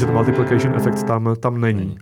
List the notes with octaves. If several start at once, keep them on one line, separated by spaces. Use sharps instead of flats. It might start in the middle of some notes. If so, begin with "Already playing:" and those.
Already playing: F2 D3
C3
C3
G#3